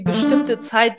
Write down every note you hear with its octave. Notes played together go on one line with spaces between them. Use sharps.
F3
A3
D4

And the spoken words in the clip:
bestimmte Zeit